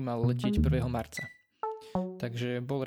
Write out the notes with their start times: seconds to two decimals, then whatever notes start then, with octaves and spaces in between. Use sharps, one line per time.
0.23 B2
0.44 G#3
0.57 D#2
1.17 B6
1.63 A4
1.95 F#3